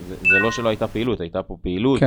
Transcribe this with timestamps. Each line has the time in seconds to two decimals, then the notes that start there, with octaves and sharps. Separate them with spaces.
0.25 E7
0.30 F#6
0.36 A#6
0.41 C6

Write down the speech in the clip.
זה, זה לא שלא הייתה פעילות, הייתה פה פעילות, כן.